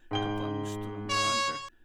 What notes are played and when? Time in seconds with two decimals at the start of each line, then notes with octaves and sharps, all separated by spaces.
0.11 G#2 G5 G7
1.10 C#5